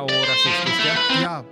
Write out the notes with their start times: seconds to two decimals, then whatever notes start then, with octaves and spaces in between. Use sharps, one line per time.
0.09 D5
0.24 C5
0.46 F3
0.67 E4
0.80 A3
0.97 B4
1.10 C4